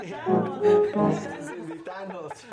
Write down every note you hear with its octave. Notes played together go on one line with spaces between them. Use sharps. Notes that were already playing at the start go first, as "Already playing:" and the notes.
A#2 F3 G#3 F#4
G#2 F#3 G#4
F#2 D#3 G#3